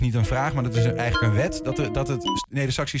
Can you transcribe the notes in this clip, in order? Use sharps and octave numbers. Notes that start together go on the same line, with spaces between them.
E4 B4
A#2 E3 A#4 E5
D#4 D#5 C6 F6 G#6
F4
G3 C#4 D#4 B5 F#7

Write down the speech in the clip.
niet een vraag, maar dat is een, eigenlijk een wet, dat, er, dat het Neder-Saxisch